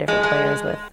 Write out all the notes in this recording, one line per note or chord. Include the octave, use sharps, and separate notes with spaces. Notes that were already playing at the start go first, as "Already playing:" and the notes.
G#3
G#3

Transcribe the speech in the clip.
different players with